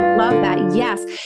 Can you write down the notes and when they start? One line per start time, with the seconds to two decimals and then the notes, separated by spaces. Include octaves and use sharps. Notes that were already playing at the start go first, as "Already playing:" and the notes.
Already playing: G2 F4
0.30 D3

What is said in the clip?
Love that. Yes.